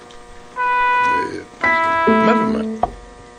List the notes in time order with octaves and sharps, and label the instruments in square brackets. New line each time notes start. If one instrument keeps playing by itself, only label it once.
[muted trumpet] B4
[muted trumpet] E4 [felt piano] B6
[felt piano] A3